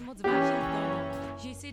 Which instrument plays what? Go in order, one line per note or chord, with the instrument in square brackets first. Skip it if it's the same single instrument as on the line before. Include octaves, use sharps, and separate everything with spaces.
[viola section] E3 A#3 C#4 [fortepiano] G4